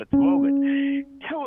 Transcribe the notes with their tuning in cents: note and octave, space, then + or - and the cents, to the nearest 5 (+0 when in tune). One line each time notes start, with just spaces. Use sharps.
C#4 +5